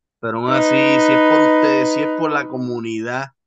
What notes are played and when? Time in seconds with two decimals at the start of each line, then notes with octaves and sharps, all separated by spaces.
0.49 D#4 B4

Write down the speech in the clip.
Pero aún así, si es por ustedes, si es por la comunidad